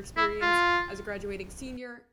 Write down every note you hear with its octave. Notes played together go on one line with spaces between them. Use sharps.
E4
F4